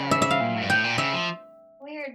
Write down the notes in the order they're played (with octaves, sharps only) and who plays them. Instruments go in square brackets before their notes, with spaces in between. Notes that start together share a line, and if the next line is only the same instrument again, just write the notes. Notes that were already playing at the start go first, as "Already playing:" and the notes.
Already playing: [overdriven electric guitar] C#3
[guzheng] E5
E5
F5
[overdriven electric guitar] A#2
A2
G2
[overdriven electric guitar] A2 [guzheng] G5
[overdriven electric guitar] A#2
[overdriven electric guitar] C#3 [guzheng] E5
[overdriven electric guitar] F3